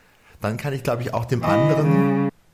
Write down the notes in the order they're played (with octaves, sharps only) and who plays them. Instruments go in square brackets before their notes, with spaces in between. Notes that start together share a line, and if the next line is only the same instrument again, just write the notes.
[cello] E3 D#5
C#3 G3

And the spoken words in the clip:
dann kann ich, glaube ich, auch dem anderen,